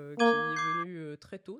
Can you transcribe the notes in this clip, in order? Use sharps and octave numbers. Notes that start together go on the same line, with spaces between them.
A#3 D6 G#6 D#7 G7
D6 G6 C7